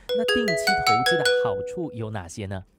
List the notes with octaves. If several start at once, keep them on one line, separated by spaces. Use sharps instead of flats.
B4
G#4 G#6
E5
F#5 F#6
F#5 E6
B4 G#6
B4 F#6